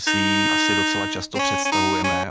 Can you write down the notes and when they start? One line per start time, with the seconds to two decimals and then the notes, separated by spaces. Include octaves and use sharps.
0.07 D#4
1.35 C4
1.39 C#4
1.65 C#4
1.72 D#4
2.04 C#4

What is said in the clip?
si asi docela často představujeme.